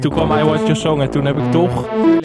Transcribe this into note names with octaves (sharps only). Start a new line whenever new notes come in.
D2
A3
A1
D#1
B2
B2
A3
E4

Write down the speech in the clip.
Toen kwam I Want tussen. Your Song en toen heb ik toch Tuurlijk.